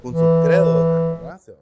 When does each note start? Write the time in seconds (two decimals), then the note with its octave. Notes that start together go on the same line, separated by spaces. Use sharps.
0.09 E3